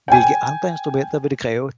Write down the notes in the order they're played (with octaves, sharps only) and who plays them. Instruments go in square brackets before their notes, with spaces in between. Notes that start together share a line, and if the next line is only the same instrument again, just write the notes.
[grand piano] G5 G#5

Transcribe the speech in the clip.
Hvilke andre instrumenter vil det kræve?